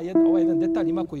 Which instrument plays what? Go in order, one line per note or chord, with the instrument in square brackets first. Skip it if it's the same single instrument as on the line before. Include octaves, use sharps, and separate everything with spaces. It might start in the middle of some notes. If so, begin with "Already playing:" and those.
[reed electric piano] E4